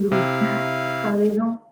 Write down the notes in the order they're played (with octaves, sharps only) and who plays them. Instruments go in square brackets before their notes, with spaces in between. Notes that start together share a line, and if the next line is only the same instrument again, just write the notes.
[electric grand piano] C3 [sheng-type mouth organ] E4 F5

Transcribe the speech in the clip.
bruit. parlez-en,